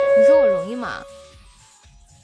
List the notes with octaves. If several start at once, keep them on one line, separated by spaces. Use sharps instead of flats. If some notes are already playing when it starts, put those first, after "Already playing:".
Already playing: C#5